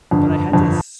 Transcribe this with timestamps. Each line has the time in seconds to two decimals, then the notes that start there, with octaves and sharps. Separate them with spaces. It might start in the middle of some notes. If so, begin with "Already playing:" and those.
0.11 G1 F2 D3
0.51 G1 F2 D3